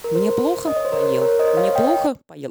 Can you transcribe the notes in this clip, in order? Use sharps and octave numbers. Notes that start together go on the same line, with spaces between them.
A#4
C5
D#5
C#5
C5
A#4 C#5
A#4 C#5
C5 D#5
C#5 F5
D#5 G5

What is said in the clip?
Мне плохо– поел. Мне плохо– поел.